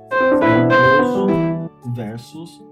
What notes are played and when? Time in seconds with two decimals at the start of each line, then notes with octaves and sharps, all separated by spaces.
0.12 C5
0.20 C4
0.31 D4
0.41 E4 B4
0.56 B3
0.71 C5
0.99 B3
1.15 G3
1.29 E3 E4